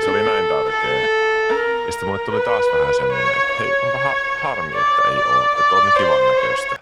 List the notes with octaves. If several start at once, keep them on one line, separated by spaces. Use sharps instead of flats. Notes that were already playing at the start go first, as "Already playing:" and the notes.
Already playing: A4
A4
A#4
B4
C#5
C#5
D5
D5
D5
C5
C#5